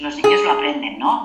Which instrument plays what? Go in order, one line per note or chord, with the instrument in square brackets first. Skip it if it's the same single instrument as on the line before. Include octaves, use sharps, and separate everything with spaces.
[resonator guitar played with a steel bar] G#4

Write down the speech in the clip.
los niños lo aprenden ¿no?